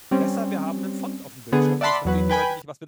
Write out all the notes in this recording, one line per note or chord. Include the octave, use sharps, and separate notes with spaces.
G3 C4 C#4
D3 B3 G#4
D5 E5 F#5 A5 B5 C6
E2 F#3 B4
B4 G5 G#5 B5